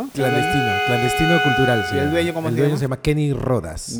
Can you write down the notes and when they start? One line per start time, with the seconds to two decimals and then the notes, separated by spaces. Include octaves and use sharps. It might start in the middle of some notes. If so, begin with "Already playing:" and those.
0.21 G#4 F#5